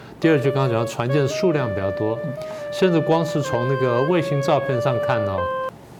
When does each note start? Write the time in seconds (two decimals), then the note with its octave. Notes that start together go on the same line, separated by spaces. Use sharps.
0.23 D5
0.44 D5
0.65 C#5
1.09 C#5
1.30 D#5
1.52 D5
2.16 D5
2.37 D#5
2.58 D5
3.44 C5
4.08 C#5
4.73 D5
5.38 C5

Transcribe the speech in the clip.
第二，就刚刚讲，船舰数量比较多，甚至光是从那个卫星照片上看呢，